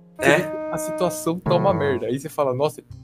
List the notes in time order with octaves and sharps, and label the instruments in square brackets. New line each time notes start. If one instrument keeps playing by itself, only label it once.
[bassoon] D#4
[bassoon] A2 [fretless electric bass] C3 D#3 A3
[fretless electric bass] G2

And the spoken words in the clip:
É. a situação tá uma merda. Aí você fala, nossa,